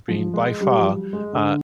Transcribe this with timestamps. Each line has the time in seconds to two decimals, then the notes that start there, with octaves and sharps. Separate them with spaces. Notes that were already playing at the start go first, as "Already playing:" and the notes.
0.08 F3
0.34 G#3
0.61 G3
0.79 F3
0.87 G3
1.13 G#3
1.33 D3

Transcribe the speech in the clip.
been by far uh,